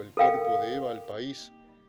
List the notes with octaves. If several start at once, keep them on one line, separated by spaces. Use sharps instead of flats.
A4 A#4 F5 G5